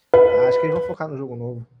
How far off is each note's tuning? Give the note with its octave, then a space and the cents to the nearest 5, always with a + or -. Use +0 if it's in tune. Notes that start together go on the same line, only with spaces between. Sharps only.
B4 +5